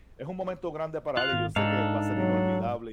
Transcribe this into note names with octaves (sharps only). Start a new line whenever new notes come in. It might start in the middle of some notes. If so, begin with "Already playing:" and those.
F4 F5 F#6
G#1
G#2 D4 D#4 A4 F5
F#3